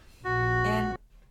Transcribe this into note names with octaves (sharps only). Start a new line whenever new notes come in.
A#1 F#4